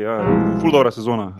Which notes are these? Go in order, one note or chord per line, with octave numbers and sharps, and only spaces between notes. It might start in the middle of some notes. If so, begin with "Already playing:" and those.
F#3
C2 B2 F3 G#3 B3 E4